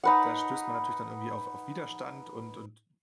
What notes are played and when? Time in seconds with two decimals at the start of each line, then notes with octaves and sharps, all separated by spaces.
0.04 D#4 B4 F#5